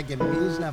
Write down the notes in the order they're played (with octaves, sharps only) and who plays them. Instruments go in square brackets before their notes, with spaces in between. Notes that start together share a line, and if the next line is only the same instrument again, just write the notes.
[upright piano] E3 B4